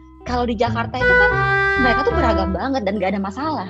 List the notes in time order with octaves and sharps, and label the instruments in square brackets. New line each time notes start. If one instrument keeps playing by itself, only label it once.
[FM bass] D1
A2
[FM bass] A#1 [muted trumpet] B4
[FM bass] C2 [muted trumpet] G4
[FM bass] F1
[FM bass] D2 [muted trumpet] E4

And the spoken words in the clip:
kalau di Jakarta itu kan mereka tuh beragam banget dan gak ada masalah.